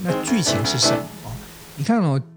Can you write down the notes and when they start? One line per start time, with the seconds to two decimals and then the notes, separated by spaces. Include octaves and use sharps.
0.08 D#3 G#3 C4
0.27 D2
0.46 C3 E3 A3 D4
0.64 D2
0.82 C3 E3 A3 D4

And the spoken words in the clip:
那剧情是什么？哦，你看哦，